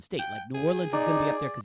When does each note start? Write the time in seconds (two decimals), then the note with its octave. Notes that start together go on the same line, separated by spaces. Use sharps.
0.19 G5
0.55 G#4
0.93 D#4 D5